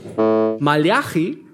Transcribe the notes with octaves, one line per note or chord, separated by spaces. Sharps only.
A2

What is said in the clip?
Malachi